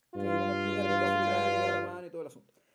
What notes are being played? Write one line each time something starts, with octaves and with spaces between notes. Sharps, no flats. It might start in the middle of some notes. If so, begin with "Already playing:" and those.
G2 F4